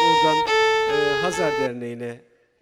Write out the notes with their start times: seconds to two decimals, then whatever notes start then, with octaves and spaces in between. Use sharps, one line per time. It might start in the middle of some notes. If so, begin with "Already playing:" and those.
Already playing: A#4
0.47 A4
0.90 G#4
1.35 A4